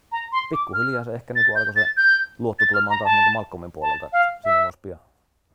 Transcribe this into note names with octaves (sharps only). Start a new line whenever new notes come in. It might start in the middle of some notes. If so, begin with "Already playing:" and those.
A#5
C6
D6
F6
A6
G6
A6
G6
A6
F6
A#5
A5
A5
F5
E5